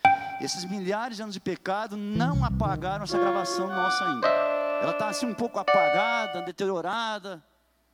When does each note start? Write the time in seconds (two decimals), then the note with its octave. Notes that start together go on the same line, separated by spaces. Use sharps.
0.05 G5
2.15 E3
2.34 C2
2.50 C2
2.65 D#3
3.11 F4 C#5
3.72 F#5 D6
4.23 D4 C5 D#5 E5
5.68 D5 F#5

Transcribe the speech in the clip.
Esses milhares de anos de pecado não apagaram essa gravação nossa ainda. Ela está assim um pouco apagada, deteriorada,